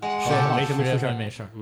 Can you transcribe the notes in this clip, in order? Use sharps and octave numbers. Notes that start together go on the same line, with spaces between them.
G#3 F#5
F3 G4 A4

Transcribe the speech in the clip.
十月份没什么出事儿，没事儿。